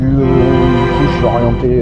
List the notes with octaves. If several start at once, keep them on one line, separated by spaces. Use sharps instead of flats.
F3 G3 B3 G5 B5